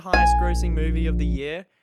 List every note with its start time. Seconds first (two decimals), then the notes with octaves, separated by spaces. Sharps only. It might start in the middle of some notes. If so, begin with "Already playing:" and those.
0.13 A#1 G#5